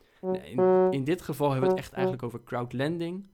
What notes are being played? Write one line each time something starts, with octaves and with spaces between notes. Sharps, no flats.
F#3
F#3
F#3
F#3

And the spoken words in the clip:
In, in dit geval hebben we het echt eigenlijk over crowdlending.